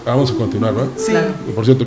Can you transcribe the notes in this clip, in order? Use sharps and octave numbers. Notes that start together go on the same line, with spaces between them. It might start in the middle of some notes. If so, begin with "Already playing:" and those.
F#4
E4
C4
B3
C4
G4
A4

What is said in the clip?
vamos a continuar, ¿verdad? Sí. Por cierto